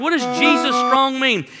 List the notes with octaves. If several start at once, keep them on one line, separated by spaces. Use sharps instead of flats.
B3
E4
E6
B3
B3 D6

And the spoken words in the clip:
What does Jesus strong mean?